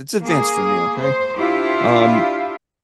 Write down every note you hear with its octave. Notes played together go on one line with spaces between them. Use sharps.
A#3 G#4
C5
D4 E4 F4 G4